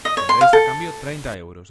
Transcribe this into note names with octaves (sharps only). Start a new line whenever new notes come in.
D#5
C#5
C6
F5
A4